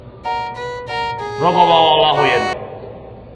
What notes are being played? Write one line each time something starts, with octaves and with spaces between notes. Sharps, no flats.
A#4 D5 F#5 A#5
B4
A#4 D5 F#5 A#5
G#4
D5 F#5 A#5
F#4 D5 F5 A#5 D6 F#6